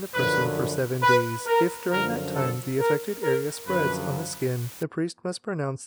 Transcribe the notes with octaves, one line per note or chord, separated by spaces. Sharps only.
F#2 D3 F3 B4
B4
A#4
F#2 D3 F3 A#4
A4
A#4
A#4
F#2 D3 F3 B4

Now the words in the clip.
the person for seven days. If during that time the affected area spreads on the skin, the priest must pronounce